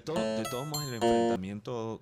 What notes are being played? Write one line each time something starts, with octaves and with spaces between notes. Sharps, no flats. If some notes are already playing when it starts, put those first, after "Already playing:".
A2
E5
C6
A#2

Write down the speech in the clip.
todo, de todos modos, el enfrentamiento